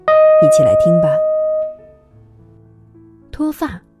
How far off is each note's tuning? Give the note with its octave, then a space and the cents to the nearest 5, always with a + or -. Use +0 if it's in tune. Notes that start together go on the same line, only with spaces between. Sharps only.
D#5 +0